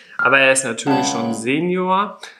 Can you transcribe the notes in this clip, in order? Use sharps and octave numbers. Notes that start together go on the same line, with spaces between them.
F6
C#2 G3 C#4 C#5 F#5 A5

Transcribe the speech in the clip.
Aber er ist natürlich schon Senior.